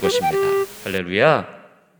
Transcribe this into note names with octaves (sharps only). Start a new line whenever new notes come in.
G4
B4
G5
G4